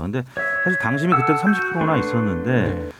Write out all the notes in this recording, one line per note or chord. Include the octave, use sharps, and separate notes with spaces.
C#5 E5
A4 F#5 E6
F#4 G6
A3 D4 B4 C6 C#6